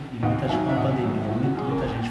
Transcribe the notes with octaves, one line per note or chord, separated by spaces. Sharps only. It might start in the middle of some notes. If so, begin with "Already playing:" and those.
D#2 D#5 F#5
D#3 F#3 E5 G#5
E5
D#2 D#5 F#5
D#3 F#3
A#2 E4
F#4
F#3 G#4
A#4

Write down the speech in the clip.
e muita com a pandemia, muita, muita gente